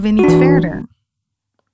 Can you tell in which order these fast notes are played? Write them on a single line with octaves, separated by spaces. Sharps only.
F#4 D4 E3